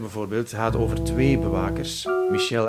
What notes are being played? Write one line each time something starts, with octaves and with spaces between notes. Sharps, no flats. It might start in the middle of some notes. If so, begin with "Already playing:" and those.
C2 A2 E3
F#4 E5 D6 F6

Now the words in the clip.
bijvoorbeeld gaat over twee bewakers, Michel